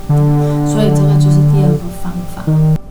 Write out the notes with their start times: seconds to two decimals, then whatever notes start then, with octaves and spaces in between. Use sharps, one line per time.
0.09 D3
2.47 D#3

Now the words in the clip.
低。所以这个就是第二个方法。